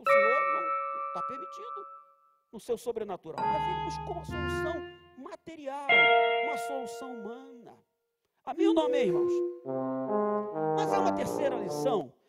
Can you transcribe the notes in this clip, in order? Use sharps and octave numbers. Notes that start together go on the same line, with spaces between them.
C#5 D6 E6 A#6 C#7
C#2 D#3 G#4 A5
E2 D3 F4
A#4 E5 F5
E4
B4
F4
C3
G#3
D#3
G2
A#1
D3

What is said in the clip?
o Senhor não está permitindo no seu sobrenatural. Mas ele buscou uma solução material, uma solução humana. Amém ou não amém, irmãos? Mas há uma terceira lição,